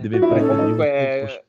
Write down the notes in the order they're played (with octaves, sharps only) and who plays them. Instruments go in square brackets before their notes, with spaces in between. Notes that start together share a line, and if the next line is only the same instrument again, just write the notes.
[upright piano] F#4
E4
D#4
[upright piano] C#4 [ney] A4
[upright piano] C#4
D#4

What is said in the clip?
deve prendergli comunque, un.